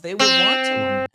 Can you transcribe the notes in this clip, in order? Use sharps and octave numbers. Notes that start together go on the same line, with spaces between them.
C4